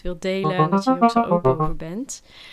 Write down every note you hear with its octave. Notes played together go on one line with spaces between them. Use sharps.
D#3
D#3
G3
C4
A#3
A#3
F3
C3
D#3